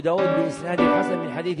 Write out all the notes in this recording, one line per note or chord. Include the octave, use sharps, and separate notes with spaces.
E3 G3 C#4
B3 D4 G4 B4 D5